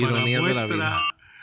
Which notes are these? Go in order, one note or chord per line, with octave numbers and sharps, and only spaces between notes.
C#7 E7 G7
D6 F7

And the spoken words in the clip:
Para muestra,